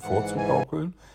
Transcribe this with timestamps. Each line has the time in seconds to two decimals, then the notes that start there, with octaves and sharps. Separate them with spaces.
0.02 G#2 E3 F#5
0.38 G#5